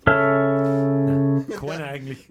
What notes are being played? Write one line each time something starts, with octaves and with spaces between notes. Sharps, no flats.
C#3 A4 C#5 E5 F6